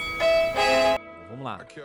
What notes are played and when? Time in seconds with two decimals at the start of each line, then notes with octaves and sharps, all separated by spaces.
0.20 E5
0.56 C4 G#4 E5